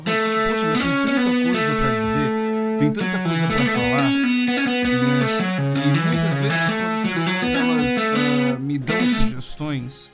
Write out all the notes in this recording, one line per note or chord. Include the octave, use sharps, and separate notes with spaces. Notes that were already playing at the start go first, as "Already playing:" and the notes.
A3
B3
C#4
C#4
B3
A3
F#3
E3
A3
B3
A3
B3
C#4
B3
B3
C#4
B3
B3
A3
F#3
C#3
C#3
E3
E3
C#3
E3
A3
F#3
E3
F#3
B3
C#4
B3
B3
A3
B3
A3
B3
A3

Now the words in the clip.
falando assim, poxa, mas tem tanta coisa para dizer, tem tanta coisa para falar né? E muitas vezes quando as pessoas elas uh, me dão sugestões,